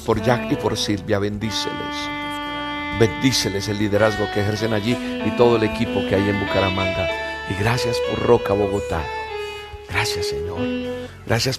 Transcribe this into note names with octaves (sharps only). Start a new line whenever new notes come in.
A3
B3
D4
F#4
E4
B3
A3
B3
D4
E4
E4
A4
B4
C#5
B4
A4
G#4
G#4
B3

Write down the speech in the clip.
por Jack y por Silvia, bendíceles. Bendíceles el liderazgo que ejercen allí y todo el equipo que hay en Bucaramanga. Y gracias por Roca, Bogotá. Gracias, Señor. Gracias